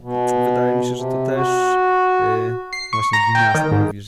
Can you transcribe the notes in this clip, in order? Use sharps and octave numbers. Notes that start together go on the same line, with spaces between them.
B2
C3
F#4
C7
C#6
A#5
G5
D#3
G#2